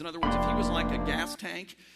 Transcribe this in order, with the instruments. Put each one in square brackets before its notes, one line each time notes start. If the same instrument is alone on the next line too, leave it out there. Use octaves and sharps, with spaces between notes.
[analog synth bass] F1 [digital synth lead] A#3 [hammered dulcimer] D4 G4 [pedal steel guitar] B5 C6